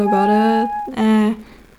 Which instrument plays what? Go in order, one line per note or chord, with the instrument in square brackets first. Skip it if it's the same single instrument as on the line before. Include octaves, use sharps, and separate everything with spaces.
[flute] G#5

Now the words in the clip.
Agora, é,